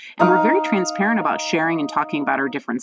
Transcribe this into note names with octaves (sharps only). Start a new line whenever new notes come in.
D#4 F5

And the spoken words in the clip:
And we're very transparent about sharing and talking about our different